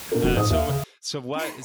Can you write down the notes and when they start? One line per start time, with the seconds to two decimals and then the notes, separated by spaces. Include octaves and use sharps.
0.12 B2 D4 A#4
0.23 D#1 F2 D3 F#4
0.37 G#2 D#6
0.51 D#2 E5 F5
0.69 C#3